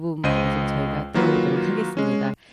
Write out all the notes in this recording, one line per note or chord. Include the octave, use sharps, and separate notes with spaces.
C#2 C5 D#5 D#7
D#3 F#3 A#3 F4 F#4 B4
G#3 C#4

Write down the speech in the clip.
부분만 이렇게 좀 저희가 들어보도록 하겠습니다.